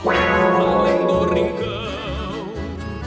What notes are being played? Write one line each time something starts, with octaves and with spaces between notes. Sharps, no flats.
F3 F#3 G#3 A4 B4 C#5